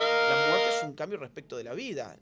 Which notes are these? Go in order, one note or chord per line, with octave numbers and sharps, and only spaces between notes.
A#4 D#5 F5